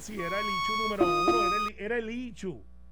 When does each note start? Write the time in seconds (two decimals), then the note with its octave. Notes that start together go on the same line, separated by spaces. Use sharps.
0.20 C#6
1.00 F4 D#6
1.28 F4